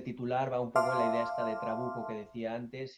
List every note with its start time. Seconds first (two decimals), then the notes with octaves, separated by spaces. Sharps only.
0.76 E5 F5 A5 C6 D6 F6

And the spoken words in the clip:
titular va un poco en la idea esta de Trabuco que decía antes